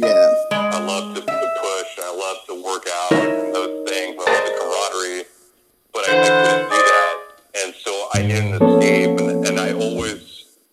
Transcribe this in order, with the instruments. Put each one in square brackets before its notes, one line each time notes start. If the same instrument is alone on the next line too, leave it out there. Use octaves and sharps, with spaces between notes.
[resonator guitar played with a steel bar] D#5
G#3
E5
[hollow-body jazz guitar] D#4 E4 A#4 C#5 E5
G#4 A#4 C5 D5 D#5 A5
[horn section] D3 E3 C5 F#5 C6
G#4 C5 D5 D#5
[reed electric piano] G#2
F3 A#3 B3 C#4 A4 C#5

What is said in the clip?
Yeah. I love to, to push and I love to work out and those things. I love the camaraderie, but I, I couldn't do that. And so I needed an escape. And, and I always,